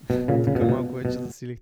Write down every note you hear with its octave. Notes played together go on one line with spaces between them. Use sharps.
B2
A#2 C#3
C#3
B2
A#2
B2
B2